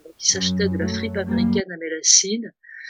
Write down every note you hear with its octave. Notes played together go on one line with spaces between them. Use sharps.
F#2
F#3 A3
F#2 G3 A#3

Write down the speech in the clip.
Donc, il s'achetait de la fripe américaine à Mélacine.